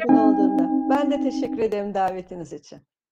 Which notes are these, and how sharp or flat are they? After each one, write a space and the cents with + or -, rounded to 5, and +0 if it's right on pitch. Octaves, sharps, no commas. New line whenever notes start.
C4 +20 D#4 +5 G#5 -40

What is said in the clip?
uygun olduğunda. Ben de teşekkür ederim davetiniz için.